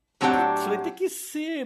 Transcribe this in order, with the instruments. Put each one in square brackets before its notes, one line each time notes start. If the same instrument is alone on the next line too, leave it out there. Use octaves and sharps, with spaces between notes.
[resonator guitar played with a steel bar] A2 F#3 C4 D4 G4 F#5